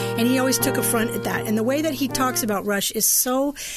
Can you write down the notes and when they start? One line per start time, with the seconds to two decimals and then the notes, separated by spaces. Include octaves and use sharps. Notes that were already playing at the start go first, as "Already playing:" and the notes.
Already playing: A#2 G3 A#3 G4 A#4
0.60 A#2 G3 A#3 G4
1.34 A#2 A#3 G4
2.09 A#2 A#3 D4 G4
2.28 F4